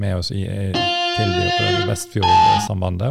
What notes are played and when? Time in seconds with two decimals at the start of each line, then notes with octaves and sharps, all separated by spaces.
0.75 F4
2.23 G#2 G#5 A5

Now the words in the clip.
med oss i tilbyr på dette Vestfjordsambandet